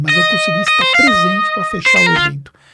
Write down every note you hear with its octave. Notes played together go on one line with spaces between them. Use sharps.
D#5
D#5
C5
F5
D#5
C5
C5
A#4
F4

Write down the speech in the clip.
mas eu consegui estar presente para fechar o evento.